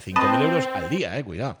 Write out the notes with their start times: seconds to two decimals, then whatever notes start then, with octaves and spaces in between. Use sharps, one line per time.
0.16 C4 B4 D#5 A5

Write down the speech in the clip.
5.000 euros al día, eh, cuidado.